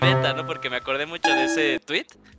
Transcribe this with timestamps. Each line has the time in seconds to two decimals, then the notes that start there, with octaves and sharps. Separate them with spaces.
0.02 C3 E6
1.24 E4 D5 G#5 G#6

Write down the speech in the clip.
beta, ¿no? Porque me acordé mucho de ese tweet.